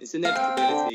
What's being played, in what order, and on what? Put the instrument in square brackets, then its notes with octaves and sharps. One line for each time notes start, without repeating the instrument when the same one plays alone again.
[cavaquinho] F5
[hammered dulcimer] C4 [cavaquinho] G5
[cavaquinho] G5
[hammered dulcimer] D3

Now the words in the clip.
It's inevitability.